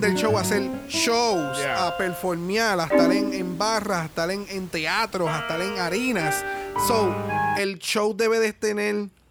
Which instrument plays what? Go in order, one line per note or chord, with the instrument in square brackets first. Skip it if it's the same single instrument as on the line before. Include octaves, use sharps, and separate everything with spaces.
[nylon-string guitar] F#3
D4
A2
F#3
C4
C#4
E4
[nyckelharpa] C5 F5
[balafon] C4 C#4 D#4 G4 D5
[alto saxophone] A#3 [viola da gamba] A#4 [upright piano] E5
[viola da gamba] D4 G4 [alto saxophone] G5
[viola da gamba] G#2 G3 G#3 [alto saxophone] D3 [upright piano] B5
[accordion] D#3 G#5